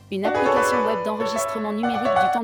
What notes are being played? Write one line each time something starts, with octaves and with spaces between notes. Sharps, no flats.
D4 F#4
G#4 B4
A4 C#5
B4 D5
B4 D5
A4 C#5
C#5 E5
D5 F#5
D5 F#5
C#5 E5
D5 F#5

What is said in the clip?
une application web d'enregistrement numérique du temps